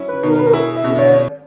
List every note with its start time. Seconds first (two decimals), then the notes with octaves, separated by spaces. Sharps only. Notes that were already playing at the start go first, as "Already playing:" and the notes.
Already playing: F#3 C#4 E4
0.08 B4
0.23 B2
0.31 A#4
0.39 B4
0.46 A#4
0.53 E4 G#4
0.76 E5
0.84 B2
0.99 C#5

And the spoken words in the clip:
who, where,